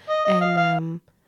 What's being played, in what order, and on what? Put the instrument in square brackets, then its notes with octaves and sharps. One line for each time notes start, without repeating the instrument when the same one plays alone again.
[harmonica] D#5
D#5
F5
F5